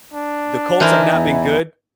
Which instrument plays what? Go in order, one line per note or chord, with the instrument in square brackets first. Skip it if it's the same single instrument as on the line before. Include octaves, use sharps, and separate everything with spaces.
[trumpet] D4
[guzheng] E3 D#4 E4 [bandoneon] A#4 C5
[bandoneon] E2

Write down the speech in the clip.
The Colts have not been good